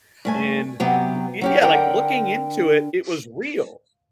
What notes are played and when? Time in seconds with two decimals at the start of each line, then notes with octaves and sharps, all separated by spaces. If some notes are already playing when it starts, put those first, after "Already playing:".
0.25 G2 A3 G#5
0.80 C3 F#3 B3 G4
1.41 F#3 C#4 G4
1.61 D3 D4 A#4 F#5 G5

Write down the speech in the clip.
And yeah, like looking into it, it was real.